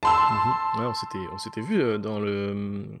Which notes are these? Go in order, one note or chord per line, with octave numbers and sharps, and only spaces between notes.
A5 C6 E6